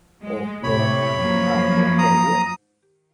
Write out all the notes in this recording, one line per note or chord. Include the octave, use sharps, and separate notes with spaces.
G#3
A2 C3 C#5 B5
F#2 F3 A#3
A#5 D#6